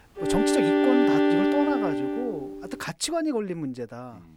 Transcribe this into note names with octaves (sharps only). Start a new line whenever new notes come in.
D4 G4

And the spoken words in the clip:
뭐 정치적 이권 다 이걸 떠나 가지고 하여튼 가치관이 걸린 문제다.